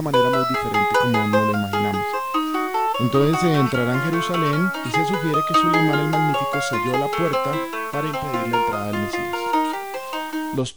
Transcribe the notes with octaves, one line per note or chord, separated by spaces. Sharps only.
B4
E5
G#4
G#4
B4
G#4
C5
F5
G#4
G#4
C5
D#4
F#4
A4
C#5
D#4
F#4
A3
C#4
F4
A3
A3
C#4
D#4
G#4
B4
D#5
D#4
G#4
F4
G#4
C#5
F5
F4
G#4
A3
C4
E4
A3
A3
C4
F4
A#4
D#5
F4
F4
A#4
D#4
G4
C5
D#4
D#4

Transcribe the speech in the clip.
manera muy diferente como no lo imaginamos. Entonces eh, entrará en Jerusalén y se sugiere que Suleimán el Magnífico selló la puerta para impedir la entrada del Mesías. Los